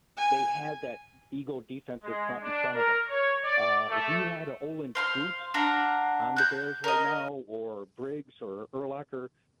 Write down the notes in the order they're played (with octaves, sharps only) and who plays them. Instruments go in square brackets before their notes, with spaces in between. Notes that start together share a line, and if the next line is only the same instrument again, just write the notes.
[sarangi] G#5
[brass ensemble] G#3
D4
A#4
C#5
D5
A3
[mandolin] C5 F5 C6
D4 F5 F#5 A#5
F#6 G6
A#4 D#5